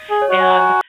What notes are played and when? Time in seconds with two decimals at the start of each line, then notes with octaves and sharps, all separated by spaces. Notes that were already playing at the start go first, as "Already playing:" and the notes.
Already playing: D#5
0.10 G#4
0.22 C#5
0.30 F#4 D#5
0.40 G#5
0.50 A#5
0.60 G#5